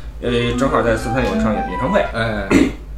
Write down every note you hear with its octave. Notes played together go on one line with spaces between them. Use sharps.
G4
C6
B3
A#4
C4
G5
G#5
A3
G5
B5
F5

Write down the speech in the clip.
呃，正好在四川有一场演演唱会，哎，